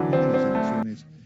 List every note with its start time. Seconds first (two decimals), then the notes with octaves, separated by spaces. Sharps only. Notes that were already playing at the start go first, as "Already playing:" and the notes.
Already playing: D3 E3 F#3
0.13 C4
0.34 C4
0.55 A3